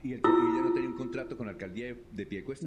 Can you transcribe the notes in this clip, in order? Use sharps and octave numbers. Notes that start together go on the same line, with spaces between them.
E4 F4 E6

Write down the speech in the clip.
¿Y, el co- y ella no tenía un contrato con la alcaldía de, de Piedecuesta?